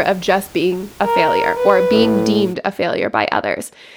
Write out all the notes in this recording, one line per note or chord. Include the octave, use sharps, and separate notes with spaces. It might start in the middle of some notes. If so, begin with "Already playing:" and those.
A#4
B4
A2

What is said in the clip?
of just being a failure or being deemed a failure by others.